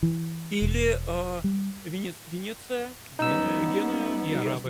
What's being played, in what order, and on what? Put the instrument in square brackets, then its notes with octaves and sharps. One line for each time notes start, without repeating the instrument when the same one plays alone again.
[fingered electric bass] E3
E1
G3
[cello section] G3 B3 C#4 [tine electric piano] D#4 E6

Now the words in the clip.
Или э, Венец- Венеция, Генуя. э, Генуя И и, арабы.